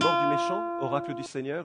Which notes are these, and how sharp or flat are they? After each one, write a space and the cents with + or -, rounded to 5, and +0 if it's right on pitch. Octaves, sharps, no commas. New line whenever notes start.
F4 -30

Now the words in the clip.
mort du méchant, oracle du Seigneur,